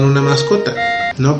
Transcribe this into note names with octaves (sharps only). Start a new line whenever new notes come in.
A#4
F5 A#6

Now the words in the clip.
una mascota, ¿no?